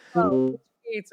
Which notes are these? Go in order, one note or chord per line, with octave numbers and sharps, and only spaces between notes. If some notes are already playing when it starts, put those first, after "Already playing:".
F3
F#2
C3